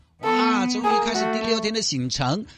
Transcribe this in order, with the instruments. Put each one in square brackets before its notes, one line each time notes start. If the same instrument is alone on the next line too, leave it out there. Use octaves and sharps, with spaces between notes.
[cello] B3 [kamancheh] A4
[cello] A#3 [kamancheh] G#4
[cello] A3 [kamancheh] F#4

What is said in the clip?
哇，终于开始第六天的行程。